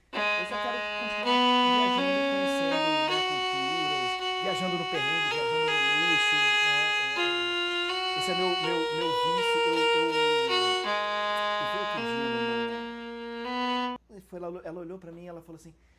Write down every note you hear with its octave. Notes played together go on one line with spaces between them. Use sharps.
G#3
G#3
B3
C#4
D#4
F#4
F#4
G#4
A#4
G#4
F4
F#4
A#4
B4
A#4
A#4
A#4
F#4
G#3
A#3
A#3
B3